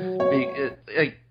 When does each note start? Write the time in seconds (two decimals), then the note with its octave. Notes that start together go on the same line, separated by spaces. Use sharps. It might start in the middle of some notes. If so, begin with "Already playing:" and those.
Already playing: F#3
0.20 C#5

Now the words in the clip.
be, it, like,